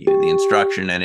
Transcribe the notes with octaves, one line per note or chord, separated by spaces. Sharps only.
G4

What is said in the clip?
you the instruction, and